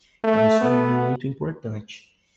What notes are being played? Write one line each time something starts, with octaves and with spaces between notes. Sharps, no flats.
A3
B3